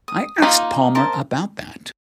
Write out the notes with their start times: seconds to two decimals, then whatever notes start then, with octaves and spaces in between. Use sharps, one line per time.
0.08 D#6
0.42 A#3 D#4 F4
0.95 A#4 C5 A5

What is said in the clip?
I asked Palmer about that.